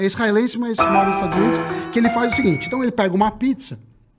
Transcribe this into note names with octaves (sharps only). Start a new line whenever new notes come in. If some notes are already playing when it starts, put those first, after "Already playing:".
D2 E4 D6 E6 D#7
G3 G4 G5
C#2 E3
F#4
F5
C#7